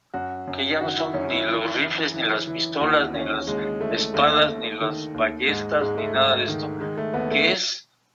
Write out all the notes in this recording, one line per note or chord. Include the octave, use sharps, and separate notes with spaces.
F#2 F#4
F#2
D#3 F#4
E4
F#2 C#4
E4
E3
E3
E3
E3
D#2 F#4
D#2 C#4
D#2 G#3
G#3
D#2 A3
A3
D#2 A3
D#2
D#3
D#2
G#2 G#3
G#2 G#3
A3
G#2
D#3
D#3 G#3
A3
D#2 B3
A3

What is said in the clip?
que ya no son ni los rifles, ni las pistolas, ni las espadas, ni las ballestas, ni nada de esto, que es